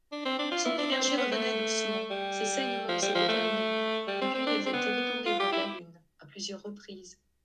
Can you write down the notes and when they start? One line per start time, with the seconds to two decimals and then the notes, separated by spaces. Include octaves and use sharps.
0.12 D4
0.25 C4
0.39 D4
0.52 F4
0.65 E4
0.78 D4
0.92 C4
1.04 C4
1.18 B3
1.31 A3
2.10 G3
2.88 F3
3.02 G3
3.15 F3
3.28 A3
4.07 G3
4.21 C4
4.34 C4
4.47 D4
4.66 C4
4.73 B3
5.26 F4
5.40 G4
5.52 E4